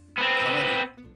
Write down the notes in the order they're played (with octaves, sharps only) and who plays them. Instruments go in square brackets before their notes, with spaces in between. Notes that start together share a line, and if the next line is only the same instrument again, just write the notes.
[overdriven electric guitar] B3 C4